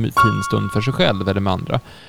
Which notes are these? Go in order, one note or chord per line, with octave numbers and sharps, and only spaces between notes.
C#6 F6